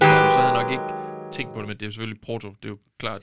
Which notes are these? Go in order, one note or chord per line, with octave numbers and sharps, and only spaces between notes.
D#3 F#3 G#3 G4 B4